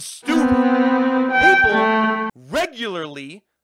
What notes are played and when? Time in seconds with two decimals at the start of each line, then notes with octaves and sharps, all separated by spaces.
0.26 B3 C4
1.31 G5
1.71 A3